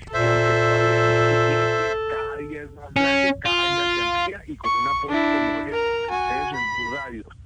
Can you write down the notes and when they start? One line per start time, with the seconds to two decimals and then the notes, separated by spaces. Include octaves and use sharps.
0.14 A#2 A4 C5 E5
2.96 C#4
3.46 F4
4.64 C#6
5.09 D4 E4
5.72 A#4 A#5
6.10 F#4 G#5
6.54 B5